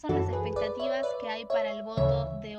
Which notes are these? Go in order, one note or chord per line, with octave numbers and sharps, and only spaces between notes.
F#2 E3 F#4 A4
G#4 B4
B4 D5
C#5 E5
B4 D5
C#5 E5
D2 C#3 E3 C#5 E5